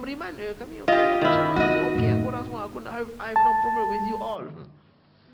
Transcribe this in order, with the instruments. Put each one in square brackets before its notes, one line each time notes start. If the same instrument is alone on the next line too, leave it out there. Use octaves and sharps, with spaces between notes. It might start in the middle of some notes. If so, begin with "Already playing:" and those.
[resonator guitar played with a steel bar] F4 G4 [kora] D#5
[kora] D#3 E4
[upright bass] C4 F4 [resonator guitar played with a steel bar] F#4 D#5
[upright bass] F#2 A2
[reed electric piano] A5